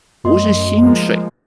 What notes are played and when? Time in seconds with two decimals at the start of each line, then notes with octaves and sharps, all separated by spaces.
0.25 F#2 A3 D#5 C6
0.82 F3 G#3 A#3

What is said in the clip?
不是薪水。